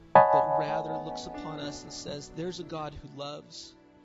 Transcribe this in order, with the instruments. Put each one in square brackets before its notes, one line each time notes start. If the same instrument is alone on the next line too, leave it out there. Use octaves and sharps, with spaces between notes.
[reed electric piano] C#5 D#5 F#5 G#5 A5 B5